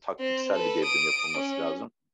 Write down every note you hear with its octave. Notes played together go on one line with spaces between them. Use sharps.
C4 C5
A4 B4
D#6 D7
C#4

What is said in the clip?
taktiksel bir devrim yapılması lazım.